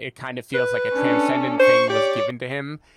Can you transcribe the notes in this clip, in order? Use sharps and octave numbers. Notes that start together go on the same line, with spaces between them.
B4
C#4 D4 A4
C5 C#6
G4 C#5 D5